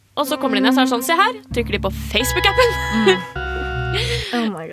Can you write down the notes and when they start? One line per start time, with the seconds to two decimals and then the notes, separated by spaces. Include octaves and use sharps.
0.25 C4
1.51 C#2 G#2 C#3 A3
2.20 B1 B4 G#5
2.69 C3
3.36 C2 F#4 F5
3.71 B2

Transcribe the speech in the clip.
Og så kommer de ned, så er det sånn Se her. Trykker de på Facebook-appen. Oh.